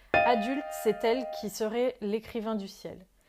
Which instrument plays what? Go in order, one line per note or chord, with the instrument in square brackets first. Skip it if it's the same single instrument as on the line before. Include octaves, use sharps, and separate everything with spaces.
[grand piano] D#5 F5 G5 A6 D#7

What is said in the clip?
Adulte, c'est elle qui serait l'écrivain du ciel.